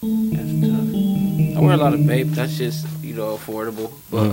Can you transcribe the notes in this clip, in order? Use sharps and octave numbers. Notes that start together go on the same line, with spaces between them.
A3
D#3
A3
G3
D#3
D#3
D3
D#3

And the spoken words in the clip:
That's tough. I wear a lot of Bape. That's just you know affordable. But Mhm.